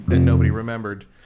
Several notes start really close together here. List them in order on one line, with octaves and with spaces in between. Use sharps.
F2 F3 C3